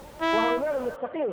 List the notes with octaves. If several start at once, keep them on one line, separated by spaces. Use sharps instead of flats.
E4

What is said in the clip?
وهو إمام المتقين